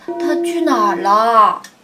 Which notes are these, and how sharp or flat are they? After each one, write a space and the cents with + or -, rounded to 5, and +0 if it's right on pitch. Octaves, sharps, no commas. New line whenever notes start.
F4 -30